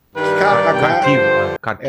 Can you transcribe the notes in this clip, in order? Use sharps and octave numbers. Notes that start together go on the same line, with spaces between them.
G2 D#3 G3 B4
D5
G5
G2 D3 F3 C5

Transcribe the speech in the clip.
KH. Kharkiv. Ah, Kharkiv.